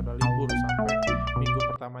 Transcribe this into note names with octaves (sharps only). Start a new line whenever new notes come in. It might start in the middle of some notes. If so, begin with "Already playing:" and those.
Already playing: B1
B2 A5
B1 G5
F#5
A3
E5
E5
B1 D5
D5
B2
D5
D5